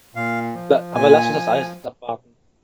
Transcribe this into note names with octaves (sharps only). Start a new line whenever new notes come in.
A#2 F5
F3
A#2 G#5
F3